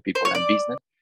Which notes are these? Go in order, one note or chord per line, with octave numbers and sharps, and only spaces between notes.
C5
C#5
D5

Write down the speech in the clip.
People and Business,